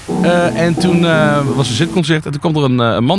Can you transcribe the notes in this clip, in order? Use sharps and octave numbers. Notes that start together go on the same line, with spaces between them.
E2 D#3 F#3 A3 D#4
B2 A3 E4 A4
F#2 D#3 F#3 B3 E4
B1 B2 G#3 D#4
E1 E2 C#3
E3 A3